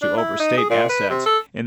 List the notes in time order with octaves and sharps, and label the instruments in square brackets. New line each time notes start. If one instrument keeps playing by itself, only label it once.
[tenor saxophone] D4
E4
D#4
G#4
A#2
B4
C3
A4